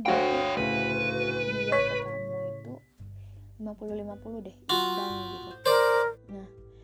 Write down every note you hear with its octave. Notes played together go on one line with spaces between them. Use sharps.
D2 F#4 C#5 F5 G5
A2 C#3 A3 B4
C#5 B6
F4 F#4
A#4 C5 D5